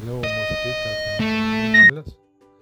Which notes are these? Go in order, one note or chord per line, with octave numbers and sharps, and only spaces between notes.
D#5
A3
A#6